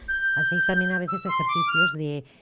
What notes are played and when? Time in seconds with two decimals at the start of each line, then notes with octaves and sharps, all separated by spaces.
0.08 G6
1.08 E6
1.28 C6
1.48 D6
1.68 F6